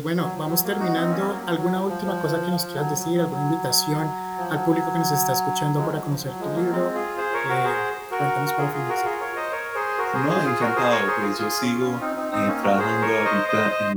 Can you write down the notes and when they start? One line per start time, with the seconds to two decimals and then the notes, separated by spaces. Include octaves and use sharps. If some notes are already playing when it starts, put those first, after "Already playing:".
0.17 F#3
0.33 F3
0.48 F#3
0.64 F#3 A#3
0.80 D#4 F#4
0.95 C4 D#4
1.11 A#3 C#4
1.20 C4
1.26 F#3 A#3
1.42 F#3
1.57 F#3
1.73 F3
1.88 F3
2.04 F3
2.51 F3
2.74 F#3
2.98 F#3
3.13 F#3
3.29 F#3
4.38 F3
4.53 F#3
4.69 F#3
5.78 F3 G#3
5.93 F#3
6.09 F3
6.24 F#3
6.40 F3 G#3
6.55 F#3 A#3
6.71 G#3 C4
6.95 F4 G#4
7.18 G#4 C5
7.33 A#4 C#5
7.49 F#4 A#4
7.65 G#4 C5
8.11 F#4 A#4
8.46 F#4
8.57 F4 G#4
8.73 F4 G#4
8.89 F#4 A#4
9.05 F4 G#4
9.20 A#4 C#5
9.36 C5 D#5
9.51 A#4 C#5
9.75 G#4 C5
9.98 F#4 A#4
10.14 G#4 C5
10.29 G#4 C5
10.45 F4 G#4
10.60 F#4 A#4
10.76 G#4 C5
10.91 A#4 C#5
11.07 G#4 C5
11.22 F4 G#4
11.38 F4 G#4
11.62 C#4 F4
11.85 C#4 F4
12.00 C4 D#4
12.16 C4 D#4
12.32 C4 D#4
12.47 A#3 C#4
12.63 F#4 A#4
12.78 G#4 C5
13.01 A#4 C#5
13.25 C5 D#5
13.48 C5 D#5
13.72 C5 D#5